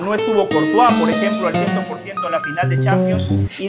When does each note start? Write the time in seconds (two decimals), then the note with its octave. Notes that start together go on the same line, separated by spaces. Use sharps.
0.18 A4
0.51 D#4
0.89 A3
1.12 D#5
1.54 F3
1.67 F#3
2.17 D#6
2.44 G6
2.63 C3
2.78 C3
2.92 F#3
3.13 F#2
3.30 G2